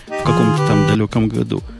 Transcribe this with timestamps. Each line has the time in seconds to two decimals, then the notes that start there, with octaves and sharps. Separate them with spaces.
0.10 D#4 G4
0.25 D#3 F4 G#4
0.36 F3
0.47 D#3
0.57 D3 G4 B4
0.67 D#3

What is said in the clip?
в каком-то там далеком году?